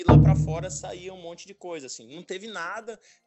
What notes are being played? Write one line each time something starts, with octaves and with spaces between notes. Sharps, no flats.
C#2 A2 D3 D#3 B3